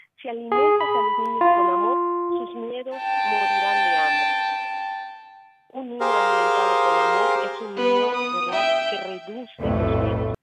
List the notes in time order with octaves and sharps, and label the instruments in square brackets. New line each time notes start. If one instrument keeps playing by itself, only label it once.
[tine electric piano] G#4
B5
F4
[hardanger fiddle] G5 A5
[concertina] G4 G#4 A#4 C5 F5
[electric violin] B3 B4
D#6
E5 G5
[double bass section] B1 F2 A2 A3